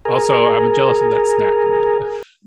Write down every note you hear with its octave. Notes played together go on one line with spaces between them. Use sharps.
G#4 A#4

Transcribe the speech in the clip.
Also, I'm jealous of that snack, Amanda.